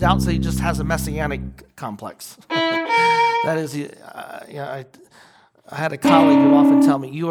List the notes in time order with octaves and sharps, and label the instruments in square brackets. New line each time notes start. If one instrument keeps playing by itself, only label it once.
[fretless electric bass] C2
[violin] E4
A#4
[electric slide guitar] C#4 D#4 D5 A#5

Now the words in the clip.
doubt, so he just has a messianic complex. that is, he, uh, you know, I, I had a colleague who would often tell me, "You